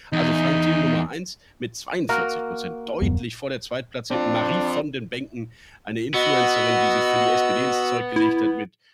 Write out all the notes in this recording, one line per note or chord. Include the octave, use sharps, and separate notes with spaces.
E2 D#4
A#3 F#4 A#4
D#1 F#2 B3
C4 D4 F4
B3 F#4 D#5 E6
E4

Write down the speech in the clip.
Also Frank Thiel Nummer eins mit 42 Prozent, deutlich vor der zweitplatzierten Marie von den Bänken, eine Influencerin, die sich für die SPD ins Zeug gelegt hat mit